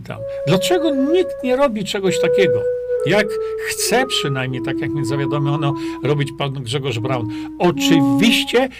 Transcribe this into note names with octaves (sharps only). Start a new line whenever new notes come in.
C#5
B4
B4
A4
G#4
A4
A4
G#4
F#4
G#4
E4
D#4
C#4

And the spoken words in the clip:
tam. Dlaczego nikt nie robi czegoś takiego? Jak chce przynajmniej, tak jak mnie zawiadomiono, robić pan Grzegorz Braun. Oczywiście,